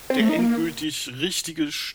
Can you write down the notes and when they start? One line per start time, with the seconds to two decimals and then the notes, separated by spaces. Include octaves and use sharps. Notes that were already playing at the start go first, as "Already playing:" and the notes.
0.10 C4
0.20 A3
0.29 D#4
0.39 A#3